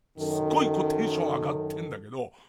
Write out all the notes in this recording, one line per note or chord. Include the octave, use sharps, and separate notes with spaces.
F#2 D#3 A4